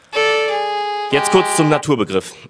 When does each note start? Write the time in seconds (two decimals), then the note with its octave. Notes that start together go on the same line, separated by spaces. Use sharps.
0.14 A4 D5
0.50 G#4
1.11 G#3 G4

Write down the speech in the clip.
Jetzt kurz zum Naturbegriff.